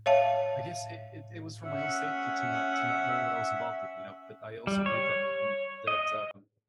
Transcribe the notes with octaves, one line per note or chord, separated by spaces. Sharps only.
C#5 E5 F5 A5
C#4 E5 F#5
G3
C#5
D#5